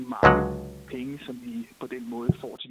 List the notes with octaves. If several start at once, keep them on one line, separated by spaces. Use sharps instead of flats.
C#2 D3 F#3 G#3 F#5